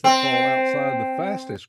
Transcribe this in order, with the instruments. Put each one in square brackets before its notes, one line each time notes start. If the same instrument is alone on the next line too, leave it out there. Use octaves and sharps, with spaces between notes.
[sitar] C4